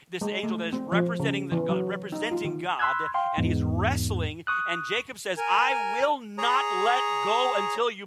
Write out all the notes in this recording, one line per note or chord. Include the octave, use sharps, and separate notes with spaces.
G#3
A3
C4
F3
C#3
E3
F#3
D#4
F4
D#3
B5 C6 E6 F#6 G#6
F5 G5 C6
E2 G#2
C#6 D#6 F#6
A#4 G#5
G#4 C#5 A#5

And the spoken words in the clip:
this angel that is representing, the, God, representing God, and he's wrestling, and Jacob says, I will not let go until you